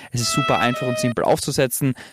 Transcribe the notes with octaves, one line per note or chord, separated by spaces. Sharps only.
E5
D#5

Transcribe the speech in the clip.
Es ist super einfach und simpel aufzusetzen.